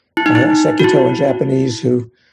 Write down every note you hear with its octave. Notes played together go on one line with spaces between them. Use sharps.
E4
D#4
E4
F#4
E4